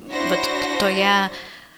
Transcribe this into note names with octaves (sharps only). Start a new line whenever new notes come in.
D4 E4 F#4 C5 C#5 A#6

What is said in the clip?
vat, toje